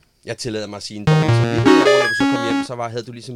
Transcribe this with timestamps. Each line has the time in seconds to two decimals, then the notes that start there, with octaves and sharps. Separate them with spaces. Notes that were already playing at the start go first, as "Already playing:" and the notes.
1.07 D#3
1.28 A#2
1.66 C#4 D#4 F#4
1.85 G#4 D5
2.05 G#6
2.20 C#4